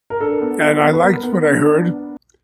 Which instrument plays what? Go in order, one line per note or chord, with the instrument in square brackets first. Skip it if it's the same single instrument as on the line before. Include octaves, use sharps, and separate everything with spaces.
[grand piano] A#4
[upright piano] D4 [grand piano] A4
[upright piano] B3
B3
B3
[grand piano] B4
[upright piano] B3 [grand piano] A#4
[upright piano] B3
D4
D4
B3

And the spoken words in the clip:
And I liked what I heard